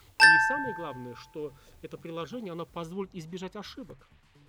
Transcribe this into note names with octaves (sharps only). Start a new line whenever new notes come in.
A5 G6 A6